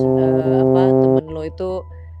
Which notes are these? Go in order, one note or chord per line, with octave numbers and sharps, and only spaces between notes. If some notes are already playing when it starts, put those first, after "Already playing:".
Already playing: C3
C3